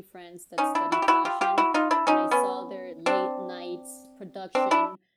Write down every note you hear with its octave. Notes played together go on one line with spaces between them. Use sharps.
C#4 D#4
D4 E4
E4 F#4
G4
E4 F#4
F4 G4
F4 G4
E4 F#4
D#4 F4
D4 E4
C#4 D#4
B3 C#4
C4 D4
C4 D4
D4 E4